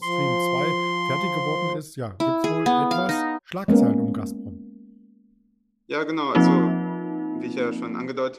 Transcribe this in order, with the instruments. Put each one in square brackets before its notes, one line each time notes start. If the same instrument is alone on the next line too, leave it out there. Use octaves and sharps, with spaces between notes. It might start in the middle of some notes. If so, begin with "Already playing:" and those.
[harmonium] F3 [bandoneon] C6
[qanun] E4
G#4
B3
F5
D#4
[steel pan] G#3 A#3 B3 C#4
[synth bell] F3 A#3 C4 D#4 F4